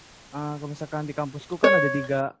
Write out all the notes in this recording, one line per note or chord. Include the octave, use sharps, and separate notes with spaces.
C#5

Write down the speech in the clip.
eh, kalau misalkan di kampusku kan ada tiga